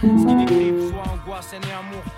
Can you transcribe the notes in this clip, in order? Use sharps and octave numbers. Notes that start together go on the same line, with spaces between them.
A3
E3
B3
F#4
F3